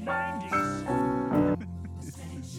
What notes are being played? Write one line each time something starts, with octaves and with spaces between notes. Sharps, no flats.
C#5 G5 A5 C#6 F6 A6
G2 D5 E6 F6 G6 C#7
B2 C#4 A5
B1 D3 B4